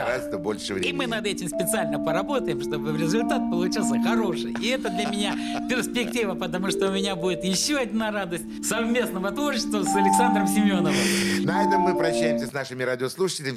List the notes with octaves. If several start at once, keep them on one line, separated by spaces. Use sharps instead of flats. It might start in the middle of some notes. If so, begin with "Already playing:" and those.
Already playing: D5
D4
A#3
F4
A#3
D4
A3 E5
D4
A3
F4
A3
D4
A#3 F5
D4
A#3
F4
A#3
D4
A#3 F5
D4
A#3
F4
A#3
D4
E4 G4
G4
A4
E4
A#4
A3
D5
A3
E4
E4
A3
D4
A3
F4
A3
D4
G3 G5
A5
G5
D4
G3
F4
G3
D4
F4 A5
F5
F4
D5
A#3
D5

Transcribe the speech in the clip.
гораздо больше времени. И мы над этим специально поработаем, чтобы результат получился хороший. И это для меня перспектива, потому что у меня будет еще одна радость совместного творчества с Александром Семеновым. На этом мы прощаемся с нашими радиослушателями.